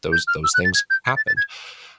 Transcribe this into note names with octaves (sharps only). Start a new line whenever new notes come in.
G6
F6
E6
F#6
A6
G#6
G6
G#6
A6
A6
G#6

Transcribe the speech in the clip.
Those those things happened."